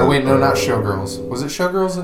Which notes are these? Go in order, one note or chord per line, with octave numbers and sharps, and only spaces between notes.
E1 G2 G#3 C4 B4 D6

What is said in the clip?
Oh wait, no, not Showgirls. Was it Showgirls?